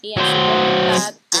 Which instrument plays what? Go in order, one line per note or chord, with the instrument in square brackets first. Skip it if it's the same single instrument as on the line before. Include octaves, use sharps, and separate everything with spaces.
[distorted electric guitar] F#3 C5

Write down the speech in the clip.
y en su voluntad they